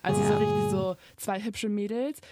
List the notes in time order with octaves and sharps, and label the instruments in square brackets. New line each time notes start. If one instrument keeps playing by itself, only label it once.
[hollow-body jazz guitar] D2 G2 A#2 [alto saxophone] G#4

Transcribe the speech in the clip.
Also ja. so richtig so zwei hübsche Mädels.